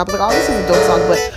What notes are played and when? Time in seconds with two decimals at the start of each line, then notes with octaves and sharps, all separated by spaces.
0.09 D5
0.29 D3 D#3 C#4 F#4 G4 B4
0.73 A2 D3 D#3 F#3 F4 G#4
1.14 A4 B4 F#5